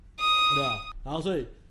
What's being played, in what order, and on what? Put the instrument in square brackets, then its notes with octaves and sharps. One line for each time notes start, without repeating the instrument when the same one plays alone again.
[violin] D#6